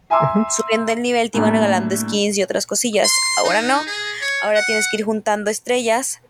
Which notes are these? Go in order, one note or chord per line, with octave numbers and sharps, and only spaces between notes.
E5 G#5 A#5 C6 D6 E6
C2 A2 A#3 D4
C6
D#4
G#4
C#5
F#5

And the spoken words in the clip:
subiendo el nivel te iban regalando skins y otras cosillas. Ahora no, ahora tienes que ir juntando estrellas.